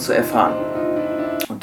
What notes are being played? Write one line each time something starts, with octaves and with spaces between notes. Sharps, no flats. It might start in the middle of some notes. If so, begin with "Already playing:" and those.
Already playing: E2 C3 D#3
D#4 F4
D#4 F4
C4 D4
D4 E4
D#4 F4
D4 E4
D4 E4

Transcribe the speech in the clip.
zu erfahren. Und